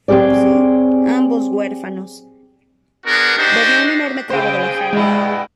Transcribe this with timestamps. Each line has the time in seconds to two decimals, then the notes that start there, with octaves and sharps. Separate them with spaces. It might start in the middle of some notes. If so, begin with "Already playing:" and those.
0.08 F#3 C4 G4 G#4 D5
3.07 B3 D4 F#4 G#4 A#4
3.38 D4 D#4 F#4 G4 C5
4.30 C#3 G#4 C5 G5
4.93 G2 B2 G#3 E4